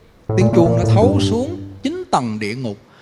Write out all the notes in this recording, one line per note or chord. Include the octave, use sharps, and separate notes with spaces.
A2
A#2
A#2
A#2
A2
G2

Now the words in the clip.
Tiếng chuông nó thấu xuống chín tầng địa ngục